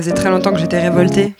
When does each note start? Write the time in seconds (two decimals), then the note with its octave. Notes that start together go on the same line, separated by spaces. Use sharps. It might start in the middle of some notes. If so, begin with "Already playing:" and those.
0.11 F#3 A#3 C#4 D5
0.31 C#5
0.52 D#5
0.72 E5
0.93 C#3 F3 G#3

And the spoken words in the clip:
faisait très longtemps que j'étais révoltée